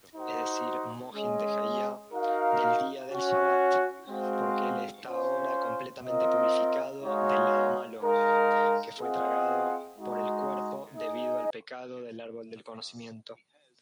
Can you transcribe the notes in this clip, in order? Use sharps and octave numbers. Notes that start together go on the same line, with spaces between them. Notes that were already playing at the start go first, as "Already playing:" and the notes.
D#4 F#4 C5 F#5
G#3 C#4 G#4 D#5
D#4 F#4 A#4 F5
C#4 F#4 C#5 F#5
G#3 C4 F#4 C5 F5
C#4 F4 C5
C4 F4 A#4 D#5
G#3 D#4 F#4 C#5 F5
G#3 D#4 A#4 F5
C4 F4 G#4 D#5 F#5
G#3 D#4 F#4
D#4 G#4 D#5